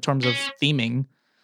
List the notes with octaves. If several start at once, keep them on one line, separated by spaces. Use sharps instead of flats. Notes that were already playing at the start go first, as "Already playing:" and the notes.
C#4